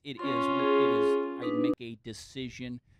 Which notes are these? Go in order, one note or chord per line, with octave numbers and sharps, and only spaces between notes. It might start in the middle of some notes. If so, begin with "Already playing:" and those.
C#4 F4 C6
G#4
D4 D#4 B4